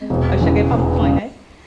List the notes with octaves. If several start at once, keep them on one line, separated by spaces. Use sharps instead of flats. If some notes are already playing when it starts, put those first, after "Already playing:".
Already playing: G#3 C4
E1
E2 C#3
E1
C#3